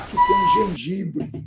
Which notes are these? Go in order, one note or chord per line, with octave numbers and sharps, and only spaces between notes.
B5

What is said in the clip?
que tem gengibre.